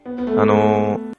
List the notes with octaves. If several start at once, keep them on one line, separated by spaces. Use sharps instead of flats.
B3
B3
A3